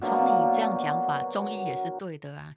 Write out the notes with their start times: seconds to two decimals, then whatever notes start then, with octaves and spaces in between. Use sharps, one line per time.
0.01 B2 D3 F#3 A#3